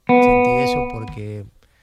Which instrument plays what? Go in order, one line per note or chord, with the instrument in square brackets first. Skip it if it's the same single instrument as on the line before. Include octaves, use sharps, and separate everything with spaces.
[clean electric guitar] B3